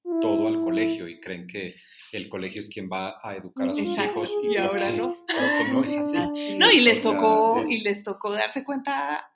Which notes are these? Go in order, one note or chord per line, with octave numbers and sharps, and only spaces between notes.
F4
E4
C4
D4
F4
G#4
F4
G#4
G#4
F4
F4
E4
C4
D4
C4
D4
D4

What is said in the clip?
todo al colegio y creen que el colegio es quien va a educar a sus hijos. Y, ahora no. Creo que no es así. no, y les tocó, y les tocó darse cuenta.